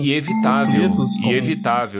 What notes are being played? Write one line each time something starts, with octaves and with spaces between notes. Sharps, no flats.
A3
G3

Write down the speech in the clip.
e evitável. E evitável.